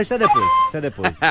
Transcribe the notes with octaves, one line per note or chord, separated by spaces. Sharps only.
D6
G#5
D6
C6